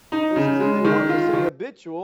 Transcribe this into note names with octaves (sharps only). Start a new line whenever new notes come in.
D#4
C#3
G#3
D#3
F4
D#3